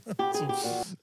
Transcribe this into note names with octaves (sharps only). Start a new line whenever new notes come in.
B2 G4
G#4
G4
A#2 F#4